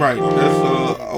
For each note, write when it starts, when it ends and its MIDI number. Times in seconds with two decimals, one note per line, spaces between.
0.16 0.92 51
0.16 0.92 53
0.16 0.92 67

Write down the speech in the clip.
Right. Okay. That's uh